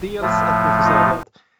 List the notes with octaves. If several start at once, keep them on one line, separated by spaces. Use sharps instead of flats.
A2 F3 A3
D#4 F4